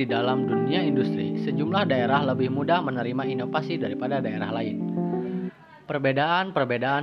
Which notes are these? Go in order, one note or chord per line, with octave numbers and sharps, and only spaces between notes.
D4 G4
A3
G4
E3
E3 G4
D4
A3
E3
E3
A3
E3
A2
C4
A3 G4
E3
A2
C4
G#3
F3
D3
C4
G#3 G4
F3
D3
C4
D4
A3
F3
F3
D4
A3
F3
F3
B3 F#4
F#3